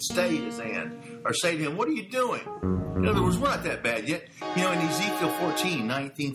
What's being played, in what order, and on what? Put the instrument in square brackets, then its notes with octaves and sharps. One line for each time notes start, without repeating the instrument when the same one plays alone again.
[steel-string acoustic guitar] A#3
[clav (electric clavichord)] G#4
F#2
G#1
F#2
A#1
[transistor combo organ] D#4 F#4 G#4 C#5